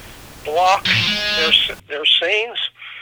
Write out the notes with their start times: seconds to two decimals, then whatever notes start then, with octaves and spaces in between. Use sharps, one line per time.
0.86 F#3
0.93 A2
1.00 F3
1.07 G#3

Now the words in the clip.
block their their scenes,